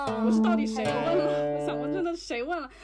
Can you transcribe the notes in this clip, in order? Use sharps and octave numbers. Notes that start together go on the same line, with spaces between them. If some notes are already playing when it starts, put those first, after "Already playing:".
A3
D3 C#4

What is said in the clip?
我是到底谁问了？我想问，真的谁问了？